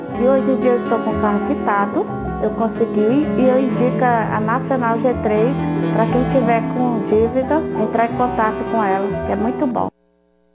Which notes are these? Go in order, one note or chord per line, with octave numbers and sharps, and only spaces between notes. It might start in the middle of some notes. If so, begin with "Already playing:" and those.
Already playing: C#4 F#4
G#3
G#3
F#4
C#4
G#3
G#3
F#4
C#4
G#3
F#4
G#3
G#3
C#4
G#3
A3
E3
A3
E3
A3
A3
D4
F4
E3
D4
E3
A3
D4
E3
D4
E3
B3
G4
F#3
B3
F#3
G4
G4
G4
G4
G4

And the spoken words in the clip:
e hoje em dia eu estou com o carro quitado. Eu consegui e eu indico a Nacional G3 para quem tiver com dívida entrar em contato com ela, que é muito bom.